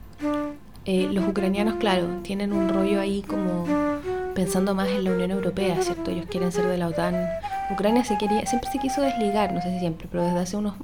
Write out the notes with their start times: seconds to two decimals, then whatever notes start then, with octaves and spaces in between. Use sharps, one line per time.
0.20 D4
0.97 D4
1.17 E4
1.36 F4
1.55 F4
2.51 E4
3.28 D#4
3.66 D4
4.04 F#4
4.42 G4
4.81 B4
5.07 A#4
5.32 A#4
5.58 F#4
5.75 F#4
5.85 F4
5.96 E4
6.28 G#4
6.35 G4
6.53 G#4
6.92 D5
7.02 D#5
7.11 E5
7.43 G#5
7.50 G5
7.88 G#5
8.07 G#5
8.22 A5
8.26 G#5
8.46 G5
8.65 G5
8.76 G#5
8.87 G5
9.03 F5
10.18 A5